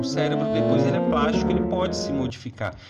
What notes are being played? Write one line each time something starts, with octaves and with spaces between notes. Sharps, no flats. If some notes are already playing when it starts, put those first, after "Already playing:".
Already playing: C4 C#4 E4
D3
A3
A#2
C#3 C4
B3
F3
A#3
D2 A#3
A3
D2
F#3
E2 F3
E2
G#3
E2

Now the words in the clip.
O cérebro depois ele é plástico, ele pode se modificar,